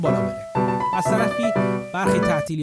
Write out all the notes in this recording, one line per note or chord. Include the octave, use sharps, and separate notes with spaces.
B2 G3 E5
B2 G3 A5
A5
B5
A5
B2 G3 E5
D5
D5
E5
B2 G3 D5
A2 G3 B4
D5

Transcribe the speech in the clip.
بالا بره. از طرفی برخی تعطیلی